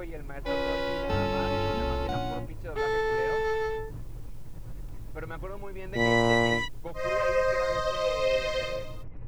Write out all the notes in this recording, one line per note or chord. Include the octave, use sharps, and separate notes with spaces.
C#4 F4 B4
G1 G2 A4
C2 A#3
A#1 D4 F#5
A4
A#2 B5 B6
C5 D#5